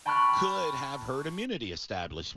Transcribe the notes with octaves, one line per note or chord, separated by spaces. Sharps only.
G5 A5 B5 C#6 F6 F#6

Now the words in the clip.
could have herd immunity established.